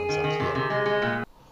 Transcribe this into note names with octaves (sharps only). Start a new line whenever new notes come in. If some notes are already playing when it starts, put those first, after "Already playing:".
Already playing: G#4
D#3
D#3
C3
C3
G#3
G#3
A#2